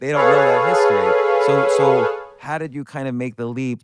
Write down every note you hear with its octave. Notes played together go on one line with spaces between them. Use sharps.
G#4 A4 B4 C#5 F5